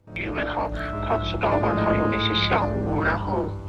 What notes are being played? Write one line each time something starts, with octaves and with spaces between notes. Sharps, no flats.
E5
A2 G#3